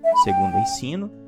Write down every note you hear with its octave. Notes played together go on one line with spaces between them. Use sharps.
E5
B5
G5